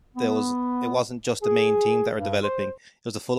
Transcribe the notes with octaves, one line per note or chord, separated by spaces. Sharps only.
B3
G#4
G2
C5